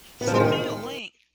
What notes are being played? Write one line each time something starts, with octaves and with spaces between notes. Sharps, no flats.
B3
F3
G#3
D#3